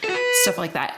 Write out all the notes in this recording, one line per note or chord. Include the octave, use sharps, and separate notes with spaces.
A4
F#4
B4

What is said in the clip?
stuff like that.